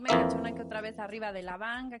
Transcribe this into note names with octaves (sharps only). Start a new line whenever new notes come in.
F2 E3 A#3 E5